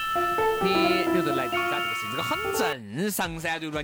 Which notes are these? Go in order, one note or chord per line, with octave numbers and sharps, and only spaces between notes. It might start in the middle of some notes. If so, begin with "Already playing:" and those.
Already playing: E6 A6 E7 G7
F4
A4
G4
E4
F4
E4
F4
F4 C#6 F6 C#7 F7
G4
A4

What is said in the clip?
你比如说来例假这个事情，这个很正常噻，对不对？